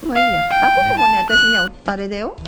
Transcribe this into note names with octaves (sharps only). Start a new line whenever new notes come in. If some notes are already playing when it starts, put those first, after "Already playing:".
F5
G5
A5
F#6